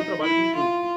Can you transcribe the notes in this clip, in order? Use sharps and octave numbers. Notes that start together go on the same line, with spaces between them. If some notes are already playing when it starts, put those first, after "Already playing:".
Already playing: D#4
E4
F4